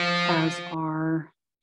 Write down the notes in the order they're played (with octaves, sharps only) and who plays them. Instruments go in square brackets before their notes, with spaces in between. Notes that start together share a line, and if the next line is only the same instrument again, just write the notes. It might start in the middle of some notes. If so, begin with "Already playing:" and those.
Already playing: [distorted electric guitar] F3